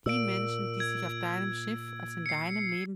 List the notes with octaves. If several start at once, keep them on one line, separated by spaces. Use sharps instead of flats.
A#2 E6 D7
G#6
C7 C#7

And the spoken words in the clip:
die Menschen, die sich auf deinem Schiff, also in deinem Leben